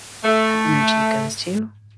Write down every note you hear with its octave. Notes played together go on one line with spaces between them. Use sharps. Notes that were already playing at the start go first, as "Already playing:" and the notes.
A3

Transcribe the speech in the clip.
that energy goes to.